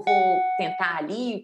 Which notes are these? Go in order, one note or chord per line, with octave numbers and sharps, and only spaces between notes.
F#5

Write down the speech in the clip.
vou tentar ali,